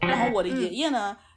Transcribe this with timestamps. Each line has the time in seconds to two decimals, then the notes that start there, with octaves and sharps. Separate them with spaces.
0.03 F3
0.06 F#3
0.09 C4
0.12 C#4
0.15 D#3